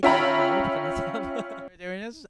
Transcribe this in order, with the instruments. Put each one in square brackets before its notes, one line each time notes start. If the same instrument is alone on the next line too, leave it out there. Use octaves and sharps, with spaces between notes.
[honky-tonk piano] C#4 F4 E5 G5 A#5 B5